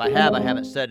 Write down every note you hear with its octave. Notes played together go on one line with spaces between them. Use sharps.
G#4
G#3
G#3
C4